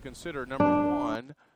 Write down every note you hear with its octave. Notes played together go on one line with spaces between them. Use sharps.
D4